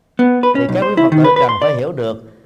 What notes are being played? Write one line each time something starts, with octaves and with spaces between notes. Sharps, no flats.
B3
B4
C#4
B1
C5
E4
D#3
B4
B4
C6
D5